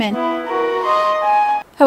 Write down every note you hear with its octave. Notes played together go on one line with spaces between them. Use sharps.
B3 E4
F#4 A#4
D#5 C6
G#5